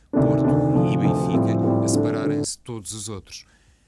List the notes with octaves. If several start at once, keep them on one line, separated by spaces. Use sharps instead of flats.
D2 C3 D#3 A3 D4
D2 C3 D#3 A3 D4
D2 C3 F3 A3
D2 C3 F3 A3
A2 G3 C4 F4
A2 G3 C4 F4
D3 A3 D4
D3 A3 D4